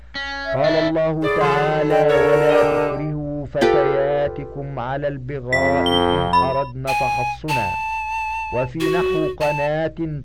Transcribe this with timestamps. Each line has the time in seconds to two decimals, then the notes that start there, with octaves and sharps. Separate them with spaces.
0.15 C#4
0.46 E5
0.64 D4 E4
1.22 A2 G#4 D5
1.41 E3 F#3 A4
1.91 D3 G5
2.09 D4 A4 A#4 C#5
2.49 G4 D#5
3.61 F4 G4 A4 B4
5.53 F2 B6
5.86 G7
6.33 B5
6.88 G#5
7.49 A5
8.80 F#4
9.41 A5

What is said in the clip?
قال الله تعالى ولا تكرهوا فتياتكم على البغاء إن أردن تحصنا وفي نحو قناة